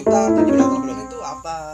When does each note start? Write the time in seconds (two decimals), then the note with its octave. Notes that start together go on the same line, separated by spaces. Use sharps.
0.07 A3
0.27 E4
0.38 D#4
0.49 C#4
0.59 C4